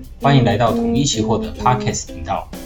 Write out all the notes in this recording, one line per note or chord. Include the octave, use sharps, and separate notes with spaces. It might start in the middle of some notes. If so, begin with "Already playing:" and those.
A#3
A#3
A3
G#3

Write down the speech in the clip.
欢迎来到统一期货的 Podcast 频道。